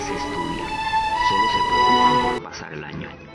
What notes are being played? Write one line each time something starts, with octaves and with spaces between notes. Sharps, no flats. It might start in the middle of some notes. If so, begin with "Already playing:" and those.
Already playing: D4 G#4
B5
A5
B5
B3 F#4 A4 B5